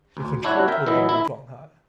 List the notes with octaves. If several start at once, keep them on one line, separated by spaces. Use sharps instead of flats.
D2
D4 E4 F#4 C#5 F#5
A#4 E5 G5
E3 F#3 E4 D#5 E5
E4 E5